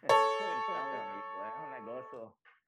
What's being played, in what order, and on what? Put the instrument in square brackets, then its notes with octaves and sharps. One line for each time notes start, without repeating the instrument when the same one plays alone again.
[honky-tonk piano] A4 C#5